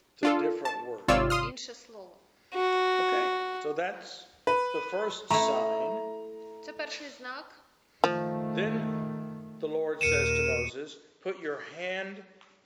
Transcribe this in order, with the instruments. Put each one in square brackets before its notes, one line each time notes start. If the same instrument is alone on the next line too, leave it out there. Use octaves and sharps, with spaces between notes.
[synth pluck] D4 F4 A4
A5
G#1 C3 F4 C#5 D5 E6
C6 D#6 F6
[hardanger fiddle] F#4
[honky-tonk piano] B4
[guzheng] A3 E4 [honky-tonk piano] A#5
[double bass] D#3 A3 [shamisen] F3
[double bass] D#2 A#2 [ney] A#4 [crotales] C#7 D#7 E7